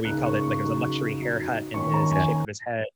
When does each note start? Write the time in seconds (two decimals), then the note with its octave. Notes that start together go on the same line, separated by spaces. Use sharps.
0.05 C#3 A#3 D#4 F#6
0.24 C#6
0.42 C#6
0.62 C#3 F#3 D#4
1.18 F#3 D#4
1.74 D#3 A#3 C#4 C#6
1.94 A#5
2.13 G#5